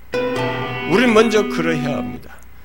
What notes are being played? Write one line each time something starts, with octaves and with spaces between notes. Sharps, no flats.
C4 B4
B2 G4 E5 A5
B3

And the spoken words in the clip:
우리는 먼저 그러해야 합니다.